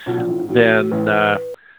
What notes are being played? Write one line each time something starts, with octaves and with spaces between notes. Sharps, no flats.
B1 B2 F4
A#1 A#2
A1 A2
G#2
A1 A2 F#4
A1 A2 B4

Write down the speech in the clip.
then uh,